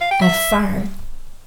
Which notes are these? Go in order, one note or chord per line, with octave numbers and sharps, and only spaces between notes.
F5
G5
E5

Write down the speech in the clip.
ervaren